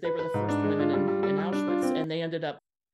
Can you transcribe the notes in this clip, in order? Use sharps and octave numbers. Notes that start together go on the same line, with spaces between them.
B4
B4
G#2
D4
G#3
F4
G3
G3
G3
G3
D4
F4
C4